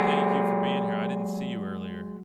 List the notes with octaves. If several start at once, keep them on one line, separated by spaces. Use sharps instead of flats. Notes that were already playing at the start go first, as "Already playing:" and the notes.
Already playing: F#3 G#3